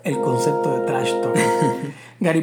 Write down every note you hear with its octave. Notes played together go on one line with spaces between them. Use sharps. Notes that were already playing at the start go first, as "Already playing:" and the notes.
G#3 C4 F4 A#4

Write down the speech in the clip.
el concepto de trash talking. Gary